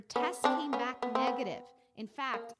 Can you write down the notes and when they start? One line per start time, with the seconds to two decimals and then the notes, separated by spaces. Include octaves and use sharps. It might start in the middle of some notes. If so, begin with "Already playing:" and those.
0.16 B3 C#4
0.44 C4 D4
0.73 B3 C#4
1.02 B3
1.15 C4
1.27 B3
2.34 A#3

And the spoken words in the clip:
tests came back negative. In fact,